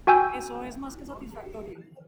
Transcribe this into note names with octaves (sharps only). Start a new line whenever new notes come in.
F#4 G5 G#5 E6 G6